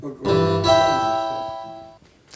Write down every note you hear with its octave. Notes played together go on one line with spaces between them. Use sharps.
G2 E3
E4 C#5 E5 G5